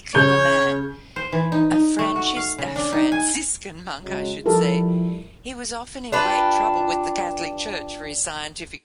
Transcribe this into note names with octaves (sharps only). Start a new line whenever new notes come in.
C#3 C#5 G6
C5
E3
D#4
D#4
A3
F#4
F5
C#3
D4
D#4
G#5
C#2 F#3 G#3
F3 G3 E4 G4 A4 A#4
D4 F4 G4 B4